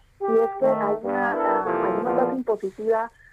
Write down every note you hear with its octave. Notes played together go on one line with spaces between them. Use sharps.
G4
D#3 A3
G2
B3 D4 E4 A4 A#4
C2 C3 E3 F3 A#3 A4
A#1 E2 D3 F3 A#3 B3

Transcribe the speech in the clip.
y es que hay una ah, hay una tasa impositiva